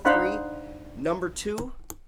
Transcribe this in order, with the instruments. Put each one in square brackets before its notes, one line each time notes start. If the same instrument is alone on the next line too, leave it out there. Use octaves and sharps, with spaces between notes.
[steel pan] D4 D#4 C5 F5 F#5 B5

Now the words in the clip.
Three. Number two,